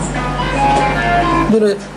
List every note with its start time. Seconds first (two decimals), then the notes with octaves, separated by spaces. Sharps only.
0.16 B3
0.39 C5 B5
0.53 C#3 G#5
0.80 F#2 C4
0.96 A#3 F4
1.23 E4 C6